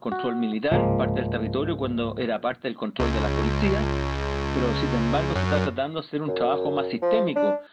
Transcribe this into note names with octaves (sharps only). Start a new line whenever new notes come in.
F#4
C#2 G#2 F3 G#3 A#3
C#2
F#2
F#2
F3
D4